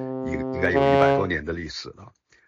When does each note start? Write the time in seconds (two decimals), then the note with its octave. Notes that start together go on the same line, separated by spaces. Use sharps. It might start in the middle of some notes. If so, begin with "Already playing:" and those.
Already playing: C3
0.73 C#3